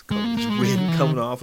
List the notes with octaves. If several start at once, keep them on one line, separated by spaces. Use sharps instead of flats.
G#3
A#3
A#3
G#3
G3
F#3
E3
D#3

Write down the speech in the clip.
cold. There's wind coming off